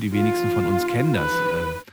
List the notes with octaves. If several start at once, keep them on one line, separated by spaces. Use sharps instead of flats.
F4
B4